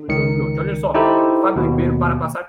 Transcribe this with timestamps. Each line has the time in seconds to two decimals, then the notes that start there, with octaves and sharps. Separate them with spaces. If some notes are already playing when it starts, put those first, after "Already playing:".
0.08 C#2 D#3 C#7
0.94 D#4 E4 G4 A4 C5
1.56 D#2 B2